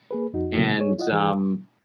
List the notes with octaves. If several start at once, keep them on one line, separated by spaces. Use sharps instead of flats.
A#3 G#4 B4
F2 D#4 F#4
A#2 C#3 F#3 A#3
D#4 G#4 C#5
E4 F4 D#5 F#5
E3 G#4 G#5